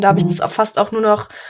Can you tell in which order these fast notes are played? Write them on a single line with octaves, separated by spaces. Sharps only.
D#3 E3 F#3 F4